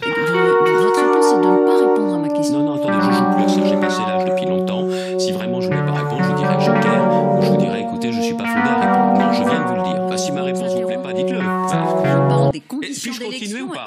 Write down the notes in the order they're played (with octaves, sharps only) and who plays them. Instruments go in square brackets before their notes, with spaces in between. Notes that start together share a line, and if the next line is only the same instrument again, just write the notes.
[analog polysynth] A#4
F#4
F#4
D4
G3
F#3
G3
F#3
D3
D3
F#3
G3
A#3
G3
A#3
A#3
B3
G3
A#3
G3
G3
F#3
F#3
E3
C#3